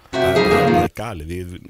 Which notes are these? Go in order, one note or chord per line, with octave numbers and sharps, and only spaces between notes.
C3 F#4 G4 E5
G3 D#4 G#4 C5
C#3 F3 A#3 B3 G#4 D5
G2 A#2 D#3